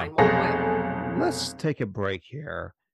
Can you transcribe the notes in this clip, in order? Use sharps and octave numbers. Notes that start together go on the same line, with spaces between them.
F1 B1 G#4 A4 A#6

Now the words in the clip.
find more oil. Let's take a break here